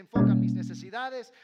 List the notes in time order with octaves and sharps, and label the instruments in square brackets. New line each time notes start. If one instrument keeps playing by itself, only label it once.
[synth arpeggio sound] B2 G3 A#3 C#4